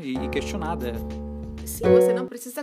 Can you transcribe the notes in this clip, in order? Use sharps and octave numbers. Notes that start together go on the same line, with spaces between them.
D2
F#3 B4 C#5